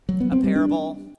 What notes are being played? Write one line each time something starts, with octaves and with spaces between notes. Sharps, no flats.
F#3
B3
C4
G3
D4